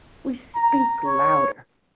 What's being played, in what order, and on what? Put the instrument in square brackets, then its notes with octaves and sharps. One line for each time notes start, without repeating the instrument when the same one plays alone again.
[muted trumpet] A#5
C#5